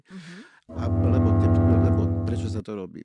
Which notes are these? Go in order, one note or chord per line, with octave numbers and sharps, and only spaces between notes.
E2 G2